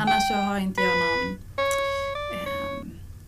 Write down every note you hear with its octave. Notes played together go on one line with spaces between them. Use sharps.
G5
B4
C#5
D5
C#5